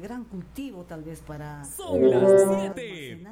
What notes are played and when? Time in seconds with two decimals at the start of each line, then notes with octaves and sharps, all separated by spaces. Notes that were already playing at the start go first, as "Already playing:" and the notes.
1.85 F#2
1.96 C3
2.08 B2
2.19 G3